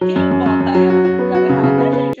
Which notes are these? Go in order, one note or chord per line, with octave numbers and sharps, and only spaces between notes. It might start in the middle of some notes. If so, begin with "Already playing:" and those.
F#3
F#2
F#2
F#2
F#2
F#3
F#4
F#4
B3
F#4
C#3
C#3
B3
B3